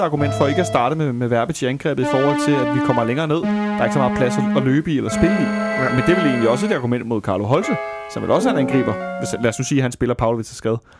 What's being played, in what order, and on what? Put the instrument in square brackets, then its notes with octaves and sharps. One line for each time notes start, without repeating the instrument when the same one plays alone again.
[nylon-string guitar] G#2 A3 [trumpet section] E5 [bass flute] F5
[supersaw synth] D4
G#3
[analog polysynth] G#3 C#7 [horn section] A4 C5 E5
[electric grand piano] G#4 C5 E5 [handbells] D6 C7 C#7
[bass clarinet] F#3 [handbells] B3 C4 A4
[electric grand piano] F#4 [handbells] C7
[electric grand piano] F5